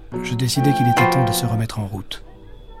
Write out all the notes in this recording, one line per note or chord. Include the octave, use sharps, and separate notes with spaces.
B2 F#3
F3 A3 G5
F3 A#3 B3 F4 F#4 B5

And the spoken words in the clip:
je décidai qu'il était temps de se remettre en route.